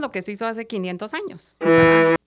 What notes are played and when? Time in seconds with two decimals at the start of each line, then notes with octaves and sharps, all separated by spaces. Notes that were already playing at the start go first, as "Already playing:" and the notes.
1.63 E3